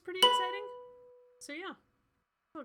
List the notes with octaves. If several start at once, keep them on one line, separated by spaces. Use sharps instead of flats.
B4 F#7